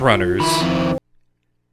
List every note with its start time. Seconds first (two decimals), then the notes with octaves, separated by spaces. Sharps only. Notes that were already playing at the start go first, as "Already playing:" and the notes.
0.01 F4
0.40 D#3 E4 B5
0.61 F2 C4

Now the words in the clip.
Runners